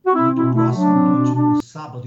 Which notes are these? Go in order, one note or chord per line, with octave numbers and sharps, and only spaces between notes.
F#4
C4 E4
B2 E4
A3 E4
F#3 D4
C4
B2
D4